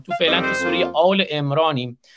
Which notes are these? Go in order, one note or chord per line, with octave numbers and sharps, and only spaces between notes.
F5
F2 D#3 G3 C4 D#5
C5
F2 F3 A#3 F4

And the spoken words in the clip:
تو فعلا تو سوره آل امرانیم